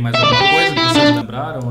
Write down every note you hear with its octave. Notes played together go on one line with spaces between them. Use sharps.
E5
D5
B4
G4
E4
D4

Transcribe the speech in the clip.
mais alguma coisa que vocês lembraram